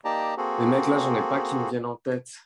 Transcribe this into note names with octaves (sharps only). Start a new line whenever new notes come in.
A#3 D#4 G4 D5 A5 A#5
A#3 C4 F#4 G#4 A4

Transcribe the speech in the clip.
Les mecs là, j'en ai pas qui me viennent en tête.